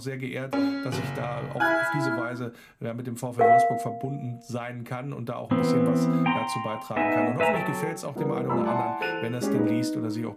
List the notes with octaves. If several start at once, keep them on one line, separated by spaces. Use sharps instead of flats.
C#4
F#1
E4 G#5 F6 F#6 G#6
A#4 F5
E3 B3 C4
G5 A#5 C6
B3 D#4 E5 G#5
B4 E5 G#5 A#5
F#3 A4 G5
E3 G3 B3 A#4
G3 A3 F4 G#5 B5 E6
E4 D5 F#5 G#5 A5 C6
E3 A4 C5 F#6 D#7 F7
G#3 C#4 G4
D#4 B4